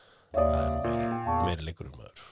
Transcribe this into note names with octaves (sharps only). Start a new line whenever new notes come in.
D#2 C#5 D5 E5 F5 D#6
A#2 A#3
G5
E2 F5 A5 C#6